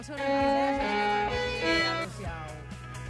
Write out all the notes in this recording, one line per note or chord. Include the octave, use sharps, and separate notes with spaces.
C#4
G#3
B4
E4